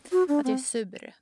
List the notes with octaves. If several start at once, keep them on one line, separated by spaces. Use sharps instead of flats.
F#4
D4
C4